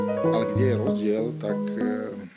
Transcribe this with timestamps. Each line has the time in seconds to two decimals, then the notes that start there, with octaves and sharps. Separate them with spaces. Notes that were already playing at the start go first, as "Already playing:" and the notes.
Already playing: G#2 A#4 B4
0.08 D#5
0.17 C#5
0.24 E3 B4
0.34 C#5
0.55 G#2
0.87 G#3
1.18 D#3
1.50 G#3 B4
1.81 B3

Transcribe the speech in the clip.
Ale kde je rozdiel, tak e,